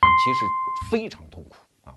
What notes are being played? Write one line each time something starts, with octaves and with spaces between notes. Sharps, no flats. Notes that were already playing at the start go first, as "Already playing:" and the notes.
C6